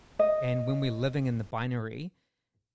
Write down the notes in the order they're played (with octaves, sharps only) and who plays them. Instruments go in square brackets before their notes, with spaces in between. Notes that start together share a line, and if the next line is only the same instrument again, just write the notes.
[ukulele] D#5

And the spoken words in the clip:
And when we're living in the binary,